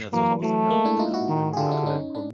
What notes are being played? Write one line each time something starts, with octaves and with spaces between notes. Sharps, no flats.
E3 F#3 A#3
E3 F#3 A3
G#3 A#3
D4 E4
D#4 F4
E4 F#4
D#3
G#4
D3 F4 G4
D4 E4
C#4 D#4
D4